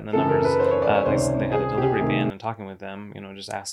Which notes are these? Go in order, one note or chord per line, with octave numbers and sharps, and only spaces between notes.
F#2 C#3 E3 A4
A#4
B4
C5
C#5
D5
C#5
C#2 C3 D#3 C5
G#4
G4
G#4
D2 C3 D#3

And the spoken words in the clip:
in the numbers. Uh, they they had a delivery van, and talking with them, you know, just asked